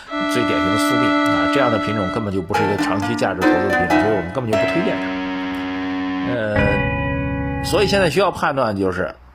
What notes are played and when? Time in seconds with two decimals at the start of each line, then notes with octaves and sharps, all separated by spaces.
0.10 D4 E5
2.54 E2 B2 A3 A#4 G#5 A5
2.78 G#3 A#3 D4
3.02 A#3
3.41 B3 D4 D#4 F4 A4 C5
3.70 B3 D5
3.90 C#3 F3 D#4 E5 F#5 G#5
4.53 C#4 A#4 E5
6.56 E1 C#2 G2 C#4 B4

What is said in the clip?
最典型的宿命啊。这样的品种根本就不是一个长期价值投资的品种，所以我们根本就不推荐它。呃，所以现在需要判断就是，